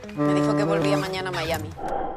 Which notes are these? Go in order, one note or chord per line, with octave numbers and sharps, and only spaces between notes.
D3
E3
D3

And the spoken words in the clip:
Me dijo que volvía mañana a Miami.